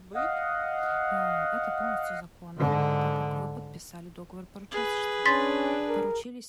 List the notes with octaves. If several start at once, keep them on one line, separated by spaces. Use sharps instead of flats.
D#5 F5 F#5
G#2 D3
G#4 B4
C#4 D4 C6 A6 B6
A#4